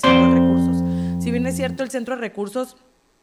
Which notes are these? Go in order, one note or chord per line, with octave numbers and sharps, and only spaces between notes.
F2 C4 C5 D5 C6